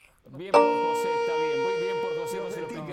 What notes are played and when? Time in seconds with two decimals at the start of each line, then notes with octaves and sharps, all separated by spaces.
0.54 A#3 D4 A#4 D5 A#5